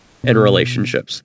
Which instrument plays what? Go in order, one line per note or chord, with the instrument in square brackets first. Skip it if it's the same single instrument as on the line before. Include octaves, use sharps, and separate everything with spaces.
[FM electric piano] B2